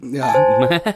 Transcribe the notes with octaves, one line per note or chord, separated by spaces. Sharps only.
A5
G#5
C5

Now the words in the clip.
Ja.